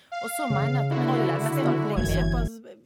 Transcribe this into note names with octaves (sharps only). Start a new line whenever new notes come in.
F5
C#3
D3 E4 F#4
G1 F#2 E3 G#6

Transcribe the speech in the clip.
Og så mener jeg at det aller mest alvorlige såpass,